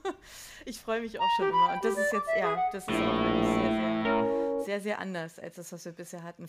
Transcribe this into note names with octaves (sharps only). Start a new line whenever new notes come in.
A#5
G4
B5
G5
G4
D5
D6
E5
G#4
F#5
A#1 A2 E4
C#4 A#4